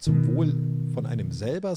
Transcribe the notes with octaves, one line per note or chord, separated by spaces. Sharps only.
B2 D#3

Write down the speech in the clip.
zum Wohl von einem selber,